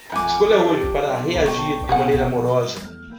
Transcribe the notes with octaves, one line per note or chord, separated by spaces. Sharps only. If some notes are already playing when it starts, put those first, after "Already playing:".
F2 E4 F#5 G#5 D6
D4 G4
B1
G5 C#6
B2 F#4 G#4 F#5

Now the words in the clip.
Escolha hoje para reagir de maneira amorosa,